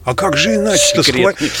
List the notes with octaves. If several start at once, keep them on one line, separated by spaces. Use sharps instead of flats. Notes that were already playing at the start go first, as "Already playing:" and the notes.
D5
C#5
D5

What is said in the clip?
А как же иначе-то схватить?